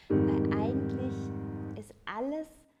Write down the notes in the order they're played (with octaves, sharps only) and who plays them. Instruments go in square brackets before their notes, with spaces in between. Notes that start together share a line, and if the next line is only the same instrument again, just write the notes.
[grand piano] F2 G#2 D#3 G3